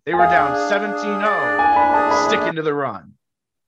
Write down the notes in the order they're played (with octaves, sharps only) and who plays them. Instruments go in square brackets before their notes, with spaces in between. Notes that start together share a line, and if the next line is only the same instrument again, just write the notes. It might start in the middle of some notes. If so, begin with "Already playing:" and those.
[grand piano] G#5
[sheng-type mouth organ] G#4 [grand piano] F5
[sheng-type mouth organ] D4
G#4
D4
G#4
G#4
D5
D4
[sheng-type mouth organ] D4 [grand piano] G#5
[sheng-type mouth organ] D4 [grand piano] B5
[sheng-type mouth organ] G#4 [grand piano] A5
[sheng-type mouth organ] D4 [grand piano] B5
[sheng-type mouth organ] D4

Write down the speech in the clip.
They were down 17-0, sticking to the run.